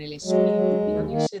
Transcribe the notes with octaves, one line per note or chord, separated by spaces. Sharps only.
F#3 G#3
F#3
D#2
D#3 A#3